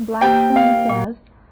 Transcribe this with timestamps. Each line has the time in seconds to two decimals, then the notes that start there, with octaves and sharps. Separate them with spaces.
0.21 A#3 G4 C5 G5
0.56 F5
0.89 A#2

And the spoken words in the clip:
Blackstone, says,